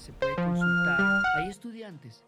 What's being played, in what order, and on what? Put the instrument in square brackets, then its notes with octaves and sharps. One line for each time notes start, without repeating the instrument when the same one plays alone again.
[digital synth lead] C5
F3
[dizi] F6
[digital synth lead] G3
F#5